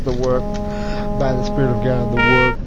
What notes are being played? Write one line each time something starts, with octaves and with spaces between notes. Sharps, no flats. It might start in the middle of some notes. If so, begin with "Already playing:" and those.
G#3
A#4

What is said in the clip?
the work by the Spirit of God, the work,